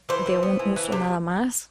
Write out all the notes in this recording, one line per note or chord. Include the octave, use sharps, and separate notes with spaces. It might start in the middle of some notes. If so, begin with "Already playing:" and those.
E3 C5
E3
B3
E3
E3
C3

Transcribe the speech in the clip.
de un uso nada más.